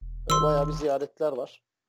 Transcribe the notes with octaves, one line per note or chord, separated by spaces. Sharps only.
E1
D#3 C6 E6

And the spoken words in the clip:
e, bayağı bir ziyaretler var.